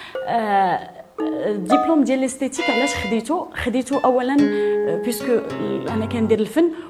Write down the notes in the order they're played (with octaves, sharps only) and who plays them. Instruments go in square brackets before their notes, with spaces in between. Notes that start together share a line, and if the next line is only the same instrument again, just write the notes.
[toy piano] C5
D#4 A4
D#5 F#5 D#6
[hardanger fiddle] B4 F5
[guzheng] A5
G#3
C#4
C3
G2